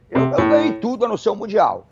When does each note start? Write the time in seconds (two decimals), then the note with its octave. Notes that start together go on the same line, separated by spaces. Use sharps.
0.15 C3
0.38 A2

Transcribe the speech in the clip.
Eu, eu ganhei tudo no seu Mundial.